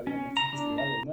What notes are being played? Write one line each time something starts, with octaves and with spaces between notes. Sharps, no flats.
C#4
A#5
D4
A#5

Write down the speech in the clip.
había mensajes privados, ¿no?